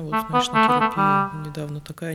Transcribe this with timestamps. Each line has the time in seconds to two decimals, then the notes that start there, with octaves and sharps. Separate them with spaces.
0.13 A3
0.34 B3
0.55 A3
0.69 B3
0.81 A3
0.98 G3